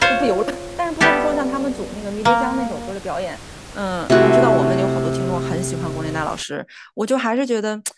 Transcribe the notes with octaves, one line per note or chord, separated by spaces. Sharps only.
F4 C5 C#5
G3 B3 E4 G4 A4
A#3
C3 A3 E4 F#4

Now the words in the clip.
就不油了。但是不得不说，像他们组那个《迷迭香》那首歌的表演，嗯，我知道我们有好多听众很喜欢龚琳娜老师，我就还是觉得